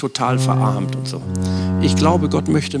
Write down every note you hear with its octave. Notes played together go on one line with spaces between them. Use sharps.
C3
F#2